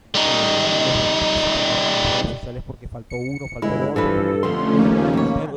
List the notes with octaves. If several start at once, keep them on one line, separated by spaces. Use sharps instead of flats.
G3 D#4
C#7
G1 G#3 E4
G2 E3 F3 A4 B4
F2 B2 D3 F3 A3 C#4 C6
D#2 A#3
B2 C#5